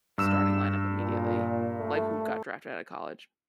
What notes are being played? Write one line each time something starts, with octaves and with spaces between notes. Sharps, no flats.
G2 E6 E7
A#2
A3